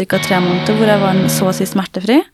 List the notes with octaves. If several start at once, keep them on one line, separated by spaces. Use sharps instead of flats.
D#2 F#4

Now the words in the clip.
ca. tre måneder hvor jeg var så å si smertefri.